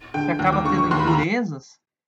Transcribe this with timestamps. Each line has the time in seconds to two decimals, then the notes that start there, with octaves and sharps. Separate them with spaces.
0.14 D3 G5
0.39 D#2
0.53 D6
0.65 D3 C#6
0.78 C#6
0.91 D#2 C6
0.99 B5
1.08 A#5